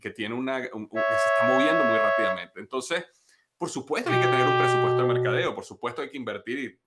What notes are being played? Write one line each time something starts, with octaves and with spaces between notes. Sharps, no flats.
C#5 E5
B2 G4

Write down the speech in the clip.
que, tiene una, que se está moviendo muy rápidamente. Entonces, por supuesto hay que tener un presupuesto de mercadeo, por supuesto hay que invertir y